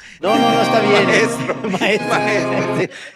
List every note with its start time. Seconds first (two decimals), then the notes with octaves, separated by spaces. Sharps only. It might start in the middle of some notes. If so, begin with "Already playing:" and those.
0.25 C3 D#3 A#3 G5
1.94 C3 F3 G#3 G#5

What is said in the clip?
No, no, no está bien. Maestro, maestro. maestro. Sí.